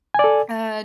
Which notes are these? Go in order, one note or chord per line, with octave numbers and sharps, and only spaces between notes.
A4 D5 G#5